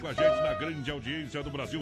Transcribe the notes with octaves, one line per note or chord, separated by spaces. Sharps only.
D#5